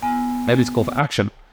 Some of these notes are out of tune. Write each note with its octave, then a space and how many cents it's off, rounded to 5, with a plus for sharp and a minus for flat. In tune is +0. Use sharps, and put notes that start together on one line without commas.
B3 +0 G#5 +0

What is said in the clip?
maybe it's a call for action.